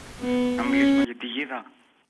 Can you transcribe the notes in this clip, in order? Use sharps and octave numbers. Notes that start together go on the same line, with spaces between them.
B3
C#4